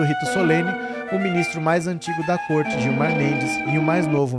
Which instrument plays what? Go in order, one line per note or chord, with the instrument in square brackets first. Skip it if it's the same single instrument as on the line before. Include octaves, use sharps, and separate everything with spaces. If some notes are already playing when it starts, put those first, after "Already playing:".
Already playing: [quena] F#5
[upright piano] B3
A#3
[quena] D5
E5
F5
G5
G#5
A5
G#5
G#5
[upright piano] A3 [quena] G5
[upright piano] B3
A#3
A#3
B3
D#4
E4
D#4
D#4
D4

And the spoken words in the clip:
o rito solene, o ministro mais antigo da corte, Gilmar Mendes, e o mais novo,